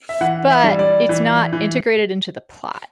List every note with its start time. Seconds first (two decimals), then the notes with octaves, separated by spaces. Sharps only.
0.09 E5
0.21 E3 F#5
0.50 E5
0.64 G3
0.79 D5
1.09 E3
1.53 E3